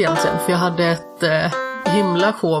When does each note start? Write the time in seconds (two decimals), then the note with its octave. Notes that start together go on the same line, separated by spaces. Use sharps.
0.07 E4
0.15 B2 G3 B3 D4
1.52 C4
1.86 D4
2.19 D4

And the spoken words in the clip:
egentligen för jag hade ett eh, himla sjå